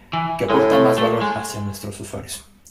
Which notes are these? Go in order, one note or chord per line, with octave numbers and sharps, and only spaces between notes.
E3
A2 G#3
A3
A3
G#3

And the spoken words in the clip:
que aporta más valor hacia nuestros usuarios.